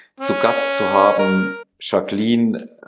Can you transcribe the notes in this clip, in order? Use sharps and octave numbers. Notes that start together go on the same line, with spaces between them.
C#4
A#4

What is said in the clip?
zu Gast zu haben, Jacqueline